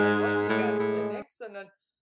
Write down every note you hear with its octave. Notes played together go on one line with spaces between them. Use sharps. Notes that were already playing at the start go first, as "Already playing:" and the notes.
Already playing: G#2 G#3
A2
A2